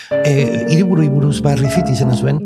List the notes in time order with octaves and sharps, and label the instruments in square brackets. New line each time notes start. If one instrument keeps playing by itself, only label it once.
[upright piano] C#3 D5
A#3
A#3
G3
D2
C#3
E5
C#2 F5
C#2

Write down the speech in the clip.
eh, iriburu iburuz barri fiti izena zuen.